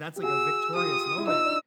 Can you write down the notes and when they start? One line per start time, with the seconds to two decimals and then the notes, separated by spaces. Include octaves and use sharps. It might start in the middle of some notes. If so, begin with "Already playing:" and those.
0.16 G4
0.23 F#4 G#4 E6
0.75 F4 G4 D#6
1.18 E4
1.27 D#4 F4 E6
1.45 D4